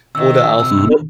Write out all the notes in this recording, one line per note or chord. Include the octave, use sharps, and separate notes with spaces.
D#3 E6
E6
C3 E6